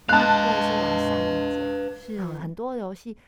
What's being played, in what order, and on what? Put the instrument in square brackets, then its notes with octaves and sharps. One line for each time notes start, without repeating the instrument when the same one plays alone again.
[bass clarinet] G#3 [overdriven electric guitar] B4 F5 [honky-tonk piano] A5 F#6